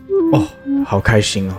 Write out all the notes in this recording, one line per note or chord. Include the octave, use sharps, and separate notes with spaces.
G4
E4
D#4
C#4